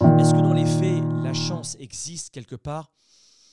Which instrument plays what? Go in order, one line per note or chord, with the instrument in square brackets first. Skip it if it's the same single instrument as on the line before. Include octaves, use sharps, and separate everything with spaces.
[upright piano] A#2 D#3